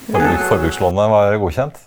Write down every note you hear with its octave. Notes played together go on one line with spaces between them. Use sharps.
G#4
B3
A4
F#3